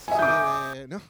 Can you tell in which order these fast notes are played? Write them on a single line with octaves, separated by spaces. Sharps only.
G#5 E5 D#6 G6 D6